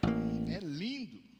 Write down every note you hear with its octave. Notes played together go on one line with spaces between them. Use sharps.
A1 A#3